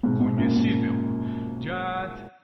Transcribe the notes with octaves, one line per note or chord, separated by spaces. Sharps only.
G#2 B2
G#2 B2
F#2 A#2
G#2